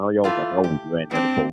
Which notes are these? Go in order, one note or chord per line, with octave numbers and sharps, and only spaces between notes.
E3 A3 F4
G4
G3 C4 D4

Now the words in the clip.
har jagat rådjur en eller två